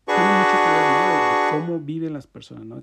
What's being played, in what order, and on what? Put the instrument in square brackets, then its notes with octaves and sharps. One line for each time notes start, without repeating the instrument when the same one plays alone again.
[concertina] D4 F#4 G#4 B4 C#6